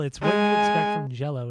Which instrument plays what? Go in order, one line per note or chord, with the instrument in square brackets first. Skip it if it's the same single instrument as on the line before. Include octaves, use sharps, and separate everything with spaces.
[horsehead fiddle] G#3 G#5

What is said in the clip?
It's what you expect from jello.